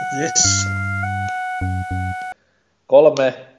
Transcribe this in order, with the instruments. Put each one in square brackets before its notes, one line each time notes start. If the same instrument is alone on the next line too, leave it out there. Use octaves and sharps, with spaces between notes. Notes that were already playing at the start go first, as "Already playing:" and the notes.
Already playing: [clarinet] F#5
[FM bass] G2 [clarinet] F5
[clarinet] F#5
[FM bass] F#2 [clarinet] F#5
[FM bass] F#2